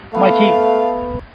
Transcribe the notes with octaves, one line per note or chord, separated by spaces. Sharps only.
A3 B3 F5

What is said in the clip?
ไม่ใช่